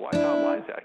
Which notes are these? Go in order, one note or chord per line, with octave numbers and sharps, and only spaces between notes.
D4 E4